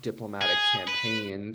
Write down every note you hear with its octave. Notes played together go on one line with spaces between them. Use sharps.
G#4
B4